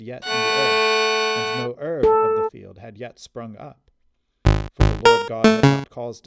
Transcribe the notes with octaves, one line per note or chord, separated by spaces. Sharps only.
A3 F#5
A4
G#1
G#1
A#4
A3
C#3